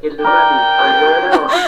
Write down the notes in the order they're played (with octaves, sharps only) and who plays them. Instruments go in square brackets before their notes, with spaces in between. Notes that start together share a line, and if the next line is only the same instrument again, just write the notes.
[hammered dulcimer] A#4 D5 [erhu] G5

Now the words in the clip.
qué es el umami? Ah, bueno.